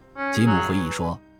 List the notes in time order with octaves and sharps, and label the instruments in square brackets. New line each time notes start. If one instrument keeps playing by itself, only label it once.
[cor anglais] C#4
[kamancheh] G#4
[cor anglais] F#3
[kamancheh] B4